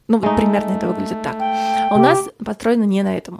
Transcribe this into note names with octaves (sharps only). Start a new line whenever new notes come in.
G#3 A3 D#4
G5
C3 G4